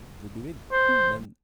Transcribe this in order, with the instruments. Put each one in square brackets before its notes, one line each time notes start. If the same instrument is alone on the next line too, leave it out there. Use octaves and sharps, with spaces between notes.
[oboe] C5